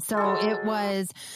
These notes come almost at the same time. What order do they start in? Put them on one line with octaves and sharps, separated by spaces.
G#3 A4 G#4 F#3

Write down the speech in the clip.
So it was,